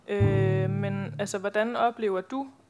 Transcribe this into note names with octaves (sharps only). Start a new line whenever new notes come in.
A2 D3